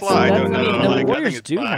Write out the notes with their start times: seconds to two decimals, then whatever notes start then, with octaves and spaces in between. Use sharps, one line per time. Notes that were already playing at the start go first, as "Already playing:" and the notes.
0.09 G2 F3 A#3
0.77 C3 G3 C#4 G#4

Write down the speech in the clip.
slot? I that's don't I know. mean, the Like, Warriors it's do fine.